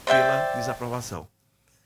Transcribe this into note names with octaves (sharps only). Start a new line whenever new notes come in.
C5 D5 E5 G5